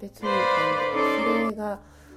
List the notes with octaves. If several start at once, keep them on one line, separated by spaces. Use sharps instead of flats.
B4 C5 D5 F5 B5
C#4 D#4 A4 D5 C6 D6